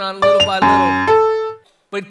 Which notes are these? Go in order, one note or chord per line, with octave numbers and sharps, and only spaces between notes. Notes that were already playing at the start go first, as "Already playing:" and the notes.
D5
F7
F#2
A4